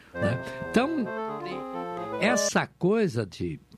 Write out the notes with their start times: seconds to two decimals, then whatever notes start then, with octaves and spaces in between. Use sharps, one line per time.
0.14 F2 C5
0.22 D5
0.30 C5
0.37 C3
0.60 E2
0.82 B2
1.05 A3 C5
1.17 A4
1.28 D3 G#4
1.40 F4
1.50 C4 G#4
1.73 F3 A4
1.96 A2 G#4
2.12 B4
2.19 G#3
2.27 D5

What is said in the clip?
Né? Então, essa coisa de